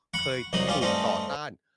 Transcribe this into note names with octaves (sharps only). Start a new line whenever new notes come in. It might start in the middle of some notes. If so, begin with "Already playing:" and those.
F#5 B5 C#6
C2 C3 F#3 D#4
G3 C#4 F4 G4
G2 A3 C4 C#4 D#4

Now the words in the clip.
เคยถูกต่อต้าน